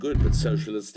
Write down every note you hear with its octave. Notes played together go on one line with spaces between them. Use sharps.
C3
B2
D#3